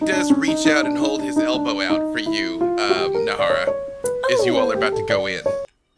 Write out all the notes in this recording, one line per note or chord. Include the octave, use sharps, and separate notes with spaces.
D#4
D4
C#4
D#4
D#4
D4
D#4
D4
D#4
D4
D#4
E4
F4
F#4
G4
A#4
D5
C#5
C#5
B4
C#5
C5
G4
A4
D5
C#5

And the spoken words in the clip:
does reach out and hold his elbow out for you, um, Nahara, as you all are Oh. about to go in.